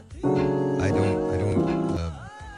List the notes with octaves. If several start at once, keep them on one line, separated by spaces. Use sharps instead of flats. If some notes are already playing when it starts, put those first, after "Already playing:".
C#3 F#3 A3 D4 F#4
F#3 A#3 D#4 F#4
E3 G3 C4 F4